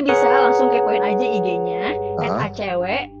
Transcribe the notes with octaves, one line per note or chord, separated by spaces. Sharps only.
G#4 A#4 B4 C#5 F#5 A#5